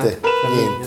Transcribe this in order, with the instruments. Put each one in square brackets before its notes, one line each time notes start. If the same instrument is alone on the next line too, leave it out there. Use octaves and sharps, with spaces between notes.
[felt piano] A#4 E7 [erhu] B4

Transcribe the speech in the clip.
Niente, la niente.